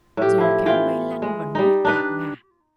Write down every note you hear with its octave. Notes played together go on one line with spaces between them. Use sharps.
A2 G4
F3 E4
E3 F4 G5
G#3
G3 D#4
D4 D#4 B4